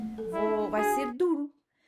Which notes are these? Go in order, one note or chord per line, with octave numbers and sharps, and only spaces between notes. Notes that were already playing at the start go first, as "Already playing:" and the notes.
Already playing: A3
A4
E4
D4
F#4 G#4